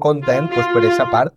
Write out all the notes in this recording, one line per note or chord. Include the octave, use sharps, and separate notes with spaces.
F4
F4
F4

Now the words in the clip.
content pues, per aquesta part,